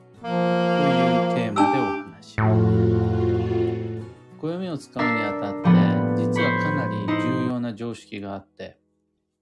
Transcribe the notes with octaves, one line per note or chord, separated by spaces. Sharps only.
F3 A#3
D4 G4 A5 E6
F2 A2 F4 F#4
D4 A#4 E5 E6 A6 C7
A2 F3 G3 A#3 B3
C5 C#5 B5
D#4 E4 C5